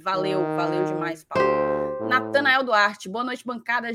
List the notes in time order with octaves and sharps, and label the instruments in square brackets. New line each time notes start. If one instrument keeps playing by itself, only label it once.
[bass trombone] D#3
[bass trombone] D2 [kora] G4 C5
[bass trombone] A2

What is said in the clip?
Valeu, valeu demais, Paulo. Natanael Duarte, boa noite, bancada.